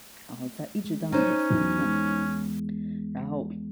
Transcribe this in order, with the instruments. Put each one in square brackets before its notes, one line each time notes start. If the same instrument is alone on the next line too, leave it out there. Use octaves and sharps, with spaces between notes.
[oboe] C#4 [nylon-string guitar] D#4 C5 C#5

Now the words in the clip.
然后再一直到你的腹部，然后